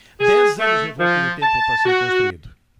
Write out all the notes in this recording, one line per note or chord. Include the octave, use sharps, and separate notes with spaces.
G#4
A3
F3
A5
F#4